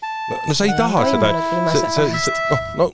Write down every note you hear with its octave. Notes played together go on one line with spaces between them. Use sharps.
A5
F#5
E4
E5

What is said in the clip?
no, no sa ei, ei taha seda, sa, sa, noh, no,